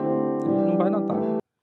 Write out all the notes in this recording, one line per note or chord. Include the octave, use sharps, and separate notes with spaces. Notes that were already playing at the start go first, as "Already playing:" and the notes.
Already playing: D3 A3 C4 E4 G4
E3 G3 D4 G4
E3 A3 E4 G4 B4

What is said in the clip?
A gente não vai notar.